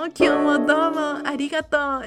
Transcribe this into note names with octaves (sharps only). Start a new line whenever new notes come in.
D4 F#4 A4 C#5 D#5 E5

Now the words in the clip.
Kyomodomo, arigato.